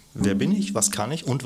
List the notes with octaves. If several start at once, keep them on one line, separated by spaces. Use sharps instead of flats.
G3 G#3 C#4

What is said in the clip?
wer bin ich, was kann ich und